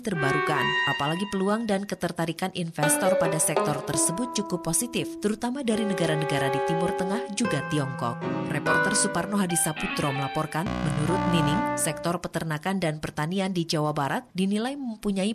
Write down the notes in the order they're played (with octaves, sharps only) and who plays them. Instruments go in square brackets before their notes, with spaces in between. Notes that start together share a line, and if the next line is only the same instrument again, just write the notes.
[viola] F#4 G4
A#5 B5
[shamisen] D4
C#5
G3
G#3
[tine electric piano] E4
[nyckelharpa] C#4 G4
[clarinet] E3 [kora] C5
[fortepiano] G#2 C3 F#3
[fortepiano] D#2 [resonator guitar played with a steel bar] C4 D5 [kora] B4
[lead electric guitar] G5
E2
C#4
A4
G5
[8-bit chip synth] B1
[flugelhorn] D4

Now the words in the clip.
terbarukan. Apalagi peluang dan ketertarikan investor pada sektor tersebut cukup positif, terutama dari negara-negara di Timur Tengah juga Tiongkok. Reporter Suparno Hadisaputro melaporkan, menurut Nining, sektor peternakan dan pertanian di Jawa Barat dinilai mempunyai